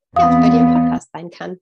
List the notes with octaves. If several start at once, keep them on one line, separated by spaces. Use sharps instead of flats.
E2 B3 C4 F5 D#6